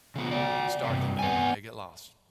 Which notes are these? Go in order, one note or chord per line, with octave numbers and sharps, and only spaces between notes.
C#3 B3
F#4 D5
G2 C3
B3 G#5